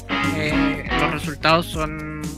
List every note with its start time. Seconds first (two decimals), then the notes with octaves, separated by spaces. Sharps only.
0.10 C#3 G#3 C#4 G#4
0.51 C#3 G#3 C#4 G#4
0.91 E3 B3 F#4